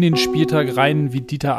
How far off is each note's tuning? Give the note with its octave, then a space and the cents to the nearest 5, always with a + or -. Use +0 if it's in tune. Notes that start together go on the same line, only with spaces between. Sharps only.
B3 +40 F#4 +0